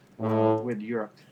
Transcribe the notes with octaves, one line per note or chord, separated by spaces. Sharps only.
A2